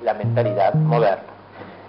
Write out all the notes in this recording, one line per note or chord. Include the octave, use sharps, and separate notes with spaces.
A#2
D#5
D#3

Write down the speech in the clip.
la mentalidad moderna.